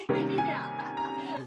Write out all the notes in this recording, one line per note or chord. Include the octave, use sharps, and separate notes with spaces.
C3 D#3 G3 A#3 C#4
G#5
A#5